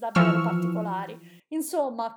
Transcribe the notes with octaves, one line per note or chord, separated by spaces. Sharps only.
E3 F3 C#6 E6 F6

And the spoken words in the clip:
davvero particolari. Insomma,